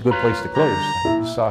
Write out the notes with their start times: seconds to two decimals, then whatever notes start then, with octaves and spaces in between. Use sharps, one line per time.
0.10 F4 B4 C#5 A#5
0.56 D3 G3 A#5
1.05 A#2 E4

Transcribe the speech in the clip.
a good place to close. You saw